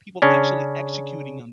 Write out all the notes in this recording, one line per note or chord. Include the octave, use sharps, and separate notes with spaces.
C#3 C#4 D4